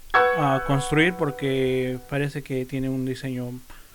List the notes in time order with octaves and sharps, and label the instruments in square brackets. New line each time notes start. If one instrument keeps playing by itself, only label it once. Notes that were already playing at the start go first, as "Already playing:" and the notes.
[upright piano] B4 F#5 C#6 E6 G6 G#6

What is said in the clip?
a construir porque parece que tiene un diseño un